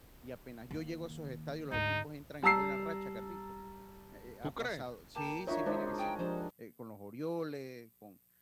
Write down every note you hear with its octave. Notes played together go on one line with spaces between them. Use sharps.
D#3 A#3
D2 G#2 D#4
G3 A5 A#5 E6 C7
A#3 G4 A5
D4 D#4 F4 F#4 A#4 C#5 E5
G#3 D4 D#4 C5
G#4 G5
F3 D4 G4 C5 C6